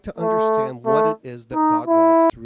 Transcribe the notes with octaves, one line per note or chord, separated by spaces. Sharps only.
A3
A3
D#4
E4